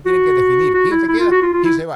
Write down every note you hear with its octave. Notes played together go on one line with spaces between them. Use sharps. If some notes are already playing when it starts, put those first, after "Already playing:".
F#4
F#4
E4
E4
F4
F#4
F4
F4
E4